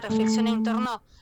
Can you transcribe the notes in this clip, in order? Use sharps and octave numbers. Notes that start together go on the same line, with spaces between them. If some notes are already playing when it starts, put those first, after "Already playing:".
A3